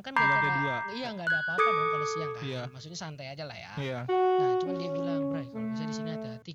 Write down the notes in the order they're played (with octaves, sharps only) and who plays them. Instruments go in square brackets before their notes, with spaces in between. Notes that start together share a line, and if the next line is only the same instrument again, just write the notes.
[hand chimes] A#5 B5 D6 G6 G#6 C7
F#6 G#6
A4 D6 D#6 G#6 C#7
[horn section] F#4
C#4
A3